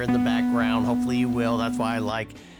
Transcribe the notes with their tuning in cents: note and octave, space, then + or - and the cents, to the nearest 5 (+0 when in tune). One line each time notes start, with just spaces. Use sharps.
B3 -5